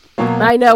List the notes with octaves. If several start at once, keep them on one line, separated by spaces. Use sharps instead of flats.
B2 F#3 A#3 C#5